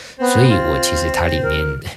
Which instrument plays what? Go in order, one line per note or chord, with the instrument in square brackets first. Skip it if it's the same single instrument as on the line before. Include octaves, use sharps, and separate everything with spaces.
[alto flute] B3 [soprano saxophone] C4
[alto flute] F4
A#4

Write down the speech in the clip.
所以我其实它里面